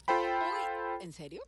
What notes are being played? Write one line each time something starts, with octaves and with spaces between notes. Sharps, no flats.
F4 A4 C5 G5 B5